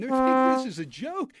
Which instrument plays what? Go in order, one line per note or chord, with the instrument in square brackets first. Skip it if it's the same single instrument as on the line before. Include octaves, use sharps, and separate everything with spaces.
[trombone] C4